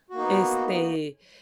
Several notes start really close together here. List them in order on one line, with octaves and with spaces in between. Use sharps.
F#4 A#3 D#4 B3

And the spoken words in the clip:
este,